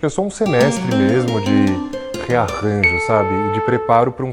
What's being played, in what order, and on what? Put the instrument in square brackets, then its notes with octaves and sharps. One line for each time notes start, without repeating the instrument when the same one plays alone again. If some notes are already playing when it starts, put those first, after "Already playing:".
[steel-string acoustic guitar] G4
A#3
F#3
C4
F5
A#4
C4
D4
C5
F4
E2
D5
[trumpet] A4 [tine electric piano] C#7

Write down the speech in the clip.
que é só um semestre mesmo de rearranjo, sabe? E de preparo para um